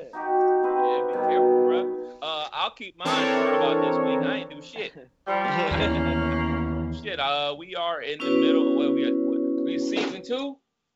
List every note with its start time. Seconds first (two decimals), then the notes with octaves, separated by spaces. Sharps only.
0.13 D#4 F#4 G4
0.63 C4 B4 D#5
1.13 B2 D#3 F#3 G3
3.04 E3 C4 D4 A4 A#4 C#5
5.27 F3 G3
5.71 D#2 E3 A#3 C#4
8.19 B3 C#4 E4 F#4 B4 C#5